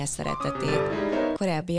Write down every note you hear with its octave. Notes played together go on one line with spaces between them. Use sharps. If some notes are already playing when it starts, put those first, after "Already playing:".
C6 D6
C#4 D#6
C3
G1 G3 A4 A6 D#7
G3 G#3 D#4 E4
B3 D#4 A#4 C5 C#5 E5